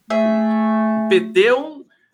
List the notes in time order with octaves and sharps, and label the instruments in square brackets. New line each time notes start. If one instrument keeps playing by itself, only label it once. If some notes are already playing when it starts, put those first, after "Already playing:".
[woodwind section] A3 [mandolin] G#4 E5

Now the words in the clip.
político. O PT é um,